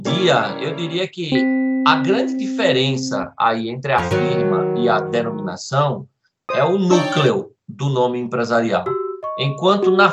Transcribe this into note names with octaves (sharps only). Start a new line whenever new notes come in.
G3 A#3 C#4 D4 E4 D5
C4 B6
F2 F3
D#3 F#3
C5 D#6
D4 D#4 C#5 D5 G5 E6
F#4 G4 E6
D#5 C#6
F#4